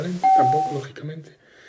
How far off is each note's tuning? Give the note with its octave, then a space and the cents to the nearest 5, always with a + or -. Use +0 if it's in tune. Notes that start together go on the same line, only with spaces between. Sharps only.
G5 -40